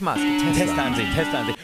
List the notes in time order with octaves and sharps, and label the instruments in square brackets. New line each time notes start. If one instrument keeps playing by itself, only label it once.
[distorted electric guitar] F#3 [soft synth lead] D4
[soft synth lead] B3
[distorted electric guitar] G3 [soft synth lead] C#4
[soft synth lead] D4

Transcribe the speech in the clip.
Musk. Tesla, Tesla an sich, Tesla an sich.